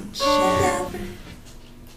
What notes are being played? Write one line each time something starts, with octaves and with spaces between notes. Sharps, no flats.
D4 C#5